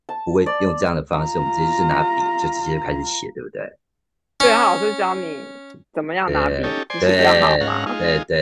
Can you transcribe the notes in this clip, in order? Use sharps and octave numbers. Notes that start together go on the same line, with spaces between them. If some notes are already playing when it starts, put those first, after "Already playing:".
A5
D5
F4 A#5
C#4
C#4 D#4 G4 A4
C5 D5 G#5 C6
A3
G3 A3 G4
G#2 C#4 F5 F#5 A#5
G#3 D#4 F4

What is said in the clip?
不会用这样的方式，我们直接就是拿笔就直接就开始写，对不对？对啊，老师教你。怎么样拿笔姿势比较好嘛？对对。